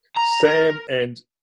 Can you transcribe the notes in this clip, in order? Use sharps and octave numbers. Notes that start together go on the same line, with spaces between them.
A#5
A#4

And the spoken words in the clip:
Sam and